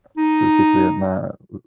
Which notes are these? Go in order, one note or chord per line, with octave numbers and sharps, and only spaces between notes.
D#4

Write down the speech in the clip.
То есть если на